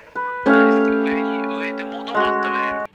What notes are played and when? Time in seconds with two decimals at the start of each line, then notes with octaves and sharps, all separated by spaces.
0.15 B4
0.46 A3 C#4 G4 C#5 F5
2.14 G#3 F#4